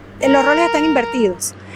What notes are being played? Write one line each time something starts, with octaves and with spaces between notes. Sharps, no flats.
A#4